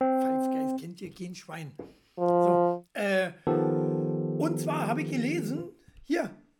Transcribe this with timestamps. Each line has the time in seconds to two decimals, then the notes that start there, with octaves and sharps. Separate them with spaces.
0.01 C4
2.19 F3
3.47 D#3 F3 B3 G4 A4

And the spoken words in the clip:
Five Guys kennt ihr kein Schwein. So, äh, und zwar habe ich gelesen, hier,